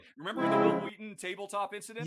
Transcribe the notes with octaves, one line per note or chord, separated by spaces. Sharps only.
C#3 F3 G#3 C4 E4